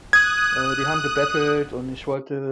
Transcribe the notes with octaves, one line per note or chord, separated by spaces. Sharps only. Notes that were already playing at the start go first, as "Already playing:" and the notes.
D#6 F#6 G#6